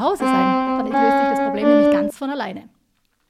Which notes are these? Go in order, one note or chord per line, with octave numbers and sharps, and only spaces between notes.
C4
C#4
D4